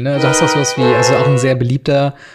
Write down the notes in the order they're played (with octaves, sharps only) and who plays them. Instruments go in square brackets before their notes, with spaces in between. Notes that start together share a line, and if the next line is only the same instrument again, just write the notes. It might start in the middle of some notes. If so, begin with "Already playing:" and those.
[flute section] D#4 A#4 [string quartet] B4 D#5 G5
[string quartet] F#4 E5 F5 [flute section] A4 C5 G#5 [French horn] B4